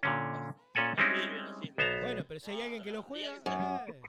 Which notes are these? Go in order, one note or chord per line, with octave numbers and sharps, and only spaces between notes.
A#2 D3 C#4
A#2 C#4 A4 F#5 G#5
G3 G#3 C4 C#4 D#4 E4
B1 B3 C5 E5 A5 A#5
F#2